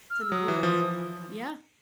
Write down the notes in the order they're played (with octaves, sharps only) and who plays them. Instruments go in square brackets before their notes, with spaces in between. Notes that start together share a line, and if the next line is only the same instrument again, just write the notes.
[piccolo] F6
E6
[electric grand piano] F#3 [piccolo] D#6
[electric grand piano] E3
F3